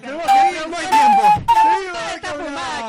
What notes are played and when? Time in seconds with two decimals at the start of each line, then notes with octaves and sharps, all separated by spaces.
0.28 G5
0.92 A5
1.02 G#5
1.13 G5
1.23 G#5
1.48 A#5
1.55 A5